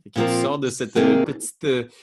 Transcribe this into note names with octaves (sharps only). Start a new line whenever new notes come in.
A#2 F3 C4 F4 A#4
C3 D#3 A#3 D#4 G#4